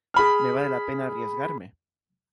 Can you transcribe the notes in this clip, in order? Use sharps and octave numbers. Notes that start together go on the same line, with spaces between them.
G#4 B5 F6